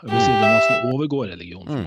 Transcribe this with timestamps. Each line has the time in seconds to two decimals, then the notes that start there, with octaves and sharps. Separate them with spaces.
0.10 G4
0.43 E5